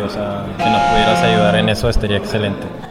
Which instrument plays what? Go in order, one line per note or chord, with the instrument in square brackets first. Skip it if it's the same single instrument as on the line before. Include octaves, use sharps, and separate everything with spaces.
[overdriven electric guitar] F3 G#5 [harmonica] F5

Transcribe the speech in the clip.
O sea, si nos pudieras ayudar en eso, estaría excelente.